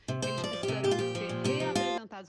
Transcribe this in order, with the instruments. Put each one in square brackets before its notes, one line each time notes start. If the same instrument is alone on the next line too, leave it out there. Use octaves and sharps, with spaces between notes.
[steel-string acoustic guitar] C3
C3 C5
F3
D5
F3
G4
C3
A#2 G4
F4
F3 G4
F3
A#2
C3 G4
F3
F3 F4